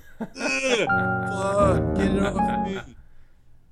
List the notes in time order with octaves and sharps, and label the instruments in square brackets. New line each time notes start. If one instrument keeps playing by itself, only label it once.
[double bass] F#2 A#2 [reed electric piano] G5 F6
[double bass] A1 D#2
[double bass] F#1 [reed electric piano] G3 D4
[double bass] F#2 [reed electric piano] A3 G#5